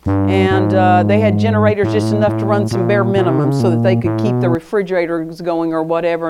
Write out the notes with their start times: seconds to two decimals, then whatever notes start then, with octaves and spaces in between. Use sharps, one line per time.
0.06 G2
0.51 G#2
1.83 A2
1.94 G#2
2.03 A2
2.27 A2
2.71 A#2
3.16 A#2
3.28 C3
3.39 D3
3.44 C3
3.49 C#3
3.60 A#2
4.04 A2
4.26 B2